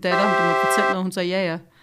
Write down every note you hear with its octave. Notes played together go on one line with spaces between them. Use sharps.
G4 C5 E5